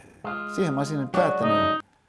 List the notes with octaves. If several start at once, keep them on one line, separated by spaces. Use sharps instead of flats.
G#3 F4
F#3 G#3 D4 F#4
C#3 A3 D#4